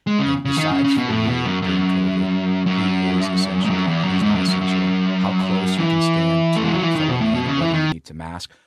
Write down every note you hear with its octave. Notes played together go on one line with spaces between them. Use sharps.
G#3
C#3
C#3
D#3
C#3
C#3
B2
A2
B2
F#2
F#2
F#2
G#2
F#2
E2
F#2
G#2
F#2
F#2
F#2
E3
A3
G#3
F#3
E3
D#3
B2
A2
B2
C#3
E3
D#3